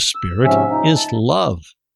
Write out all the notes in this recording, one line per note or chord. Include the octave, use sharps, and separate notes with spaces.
E6
G#2 C3 F3 C#4 E5
D#4
A5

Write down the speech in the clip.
Spirit is love,